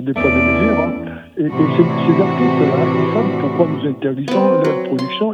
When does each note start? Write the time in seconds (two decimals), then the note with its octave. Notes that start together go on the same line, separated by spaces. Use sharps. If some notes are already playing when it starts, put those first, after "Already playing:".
0.16 E2 A3 B3 C#4 D5 E5 D7
1.49 A2 C3 E3 D4 F#4
4.28 B3 C4
4.65 F#3
4.99 C6